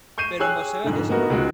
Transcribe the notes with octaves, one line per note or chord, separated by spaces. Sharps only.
C#6 G6 C7 D#7 E7
G4 G#4 C#5 G#5 E6 F#6
F2 G#2 D3
A#3 B3 D#4 F#4 A#4
C#2 G#3 F#4